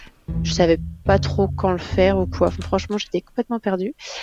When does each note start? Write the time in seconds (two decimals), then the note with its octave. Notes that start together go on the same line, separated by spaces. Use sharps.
0.28 A#1 D#2 E3
1.05 C2 F2 C#3
1.91 E1 G2 C4